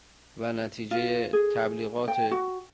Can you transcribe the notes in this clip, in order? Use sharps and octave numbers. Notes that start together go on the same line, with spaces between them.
F4
G#4
G5
F#4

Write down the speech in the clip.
و نتیجه تبلیغات